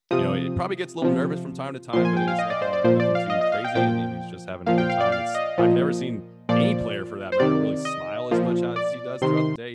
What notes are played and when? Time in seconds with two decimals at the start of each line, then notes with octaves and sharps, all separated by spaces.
0.11 C3 F3 D#6
1.02 C3 F3
1.93 A#2 F3 C6
2.05 G#5
2.17 G5
2.28 F5
2.39 D#5
2.50 D5
2.62 C5
2.73 D5
2.84 A#2 F3 C5
3.00 D5
3.15 F5
3.30 D#5
3.41 D#5
3.52 F5
3.64 G5
3.75 A#2 F3 G5
4.66 A#2 F3 F5
4.78 G5
4.90 F5
5.00 D5
5.12 F5
5.35 D#5
5.58 A#2 F3
6.49 A#2 F3 D5
7.32 C5
7.40 C3 D#3 D5
7.85 D#5
8.31 A#2 F3
8.76 D5
9.22 C3 D#3 C6
9.37 C6